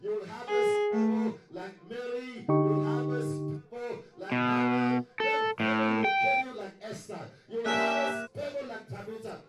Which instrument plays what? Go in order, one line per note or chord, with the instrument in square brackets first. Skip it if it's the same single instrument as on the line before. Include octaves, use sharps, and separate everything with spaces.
[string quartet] G#4
A3
[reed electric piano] D3 D#4 G4 C#6
[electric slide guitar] B2
A4
A2
G5
[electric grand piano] A#3 A#4 [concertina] C#4 D4 [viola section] G4 E5 [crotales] F#6 E7